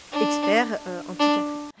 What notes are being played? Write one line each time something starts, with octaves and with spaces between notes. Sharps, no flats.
D4
D4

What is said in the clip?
expert euh, en psychiatrie.